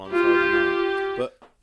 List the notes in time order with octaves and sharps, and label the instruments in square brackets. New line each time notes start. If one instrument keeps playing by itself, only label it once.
[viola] F4 [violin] G4